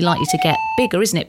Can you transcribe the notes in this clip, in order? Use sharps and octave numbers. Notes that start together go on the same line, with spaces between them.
A#5
B5
F#5
F#5
A5